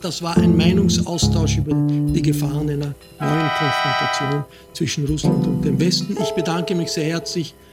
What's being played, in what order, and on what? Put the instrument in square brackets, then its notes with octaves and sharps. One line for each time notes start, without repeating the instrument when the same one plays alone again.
[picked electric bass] E2 G#2 F3 A3
C#2 G#2
D3
[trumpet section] D#5 E5 F#5 G5 B5
[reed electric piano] D3 F3 G3 B3
G#4 A4 E5